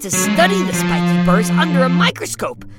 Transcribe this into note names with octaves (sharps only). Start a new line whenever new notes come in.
F#3
G#3
F#3
F3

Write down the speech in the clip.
to study the spiky burrs under a microscope